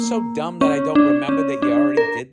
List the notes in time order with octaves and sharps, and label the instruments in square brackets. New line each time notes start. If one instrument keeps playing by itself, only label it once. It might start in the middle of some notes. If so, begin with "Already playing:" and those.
Already playing: [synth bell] A#3
C#4
D4
C#4
D4
A#4